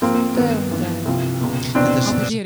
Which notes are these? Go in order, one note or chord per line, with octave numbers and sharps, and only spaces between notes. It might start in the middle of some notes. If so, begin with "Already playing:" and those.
G#2 F3 A#3 C4
G2 D#3 B3
G2 E3
C2 C3 F3
C#2 B2
E2 B2 C4 D4
B2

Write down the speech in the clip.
gefunden und äh, Ja, das, habe das, dir